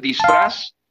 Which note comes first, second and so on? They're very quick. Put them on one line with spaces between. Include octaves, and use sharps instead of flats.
A5 F5 C6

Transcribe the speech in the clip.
disfraz